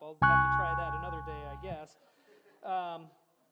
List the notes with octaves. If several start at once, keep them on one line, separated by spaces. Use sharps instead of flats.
C2 G#5 C#6 F#6